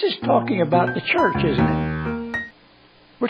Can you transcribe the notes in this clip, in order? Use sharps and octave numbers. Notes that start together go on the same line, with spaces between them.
A#2
B2
G6
B5
C#2
D#2
A#3
A#6